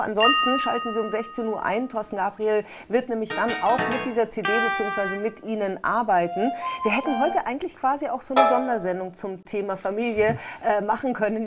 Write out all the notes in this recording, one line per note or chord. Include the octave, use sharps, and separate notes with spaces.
D#6 A#6 F7
D#4 A#4
D#4 A#4 F#5
D#4 E5
B2 F#3 A3 C#4 D#4 F#4
B3 C5 C#5 G#5
G4
F5
C6
A#3 G5
G#4 D5 E5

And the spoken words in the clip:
Ansonsten schalten Sie um 16 Uhr ein. Thorsten Gabriel wird nämlich dann auch mit dieser CD bzw. mit Ihnen arbeiten. Wir hätten heute eigentlich quasi auch so eine Sondersendung zum Thema Familie äh, machen können.